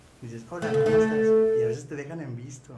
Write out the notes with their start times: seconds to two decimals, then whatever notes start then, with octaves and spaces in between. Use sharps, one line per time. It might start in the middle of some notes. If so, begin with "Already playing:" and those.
0.62 A3
0.74 C#3
0.86 A3